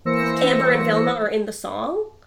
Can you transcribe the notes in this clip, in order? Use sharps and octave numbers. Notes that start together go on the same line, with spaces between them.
E3 A#3 C5 E6 A#6 C#7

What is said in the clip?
Amber and. Velma are in the song.